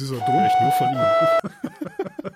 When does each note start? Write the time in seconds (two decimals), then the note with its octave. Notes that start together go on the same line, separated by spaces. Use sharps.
0.22 F#5
0.96 E5